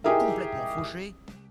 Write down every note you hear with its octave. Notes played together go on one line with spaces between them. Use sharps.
D#4 E4 G4 G#4 A#4 E5